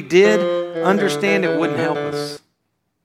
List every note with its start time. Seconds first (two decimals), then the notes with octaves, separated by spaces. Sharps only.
0.24 F3
0.75 E3
0.97 E3
1.00 D3
1.26 E3
1.44 E3
1.61 D3
1.78 E3
1.95 D3
2.12 D3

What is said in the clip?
did understand, it wouldn't help us.